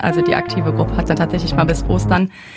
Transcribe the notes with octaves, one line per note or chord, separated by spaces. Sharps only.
F4
A2
G#1
G#2
F1
C#3
G1
G#2